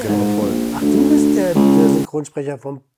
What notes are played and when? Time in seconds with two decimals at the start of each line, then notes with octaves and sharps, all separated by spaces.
0.08 G#2
0.40 A#1
0.82 D2
1.55 C#2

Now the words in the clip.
So, genau, voll. Ach, du bist der, der Synchronsprecher von,